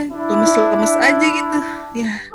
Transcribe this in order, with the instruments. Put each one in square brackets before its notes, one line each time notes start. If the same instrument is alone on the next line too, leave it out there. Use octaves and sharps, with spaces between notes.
[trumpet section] D4 E4